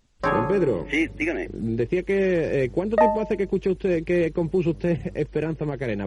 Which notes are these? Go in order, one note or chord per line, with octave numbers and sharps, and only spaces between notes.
D3 F3 C4 D4 G#4 C#5
D#5 A5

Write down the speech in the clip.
Don Pedro. Sí, dígame. Decía que, eh, ¿cuánto tiempo hace que escuchó usted, que compuso usted Esperanza Macarena?